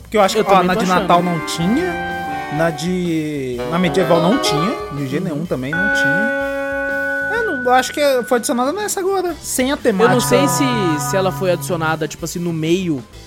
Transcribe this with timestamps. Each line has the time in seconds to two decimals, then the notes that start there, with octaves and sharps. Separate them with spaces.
0.23 A#3 C#5 C6
0.76 A3 D4 D#4 F4 G4
1.08 F4 G4 C6
1.57 E2 F3 G5
2.24 D3 F#4
3.58 B2
3.73 F#3
3.86 C#3
3.99 C3
4.15 D#4
4.32 F#4
4.45 G#4
4.57 D5
5.73 C#4 F#6
10.02 C#3 B3 A5